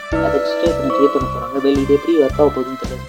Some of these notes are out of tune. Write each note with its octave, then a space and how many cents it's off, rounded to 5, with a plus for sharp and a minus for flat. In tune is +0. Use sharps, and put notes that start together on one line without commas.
E4 -25 B4 +0 D5 +0
C5 +0 C#6 +35